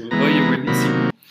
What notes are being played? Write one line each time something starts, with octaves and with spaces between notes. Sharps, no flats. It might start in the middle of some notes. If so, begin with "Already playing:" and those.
E3 G#3 B3 A#5
C3 D#3 F#3 A#3 B5